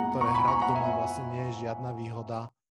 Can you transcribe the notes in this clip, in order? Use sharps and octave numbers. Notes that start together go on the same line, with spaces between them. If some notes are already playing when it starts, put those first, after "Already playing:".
Already playing: A#2 G#3 B3 F#5 A#5
A#5 C#6
G#5 B5
A#5 C#6
F#5 A#5
E5 G#5